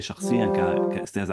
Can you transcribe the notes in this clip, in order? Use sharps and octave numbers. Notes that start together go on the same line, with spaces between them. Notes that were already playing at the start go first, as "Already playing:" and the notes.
F3 G3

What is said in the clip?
شخصيا ك... كأستاذ